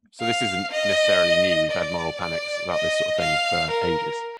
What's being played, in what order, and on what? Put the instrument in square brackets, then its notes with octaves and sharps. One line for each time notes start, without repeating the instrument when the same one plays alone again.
[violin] F5
D#5
D5
D5
D#5
F5
A#4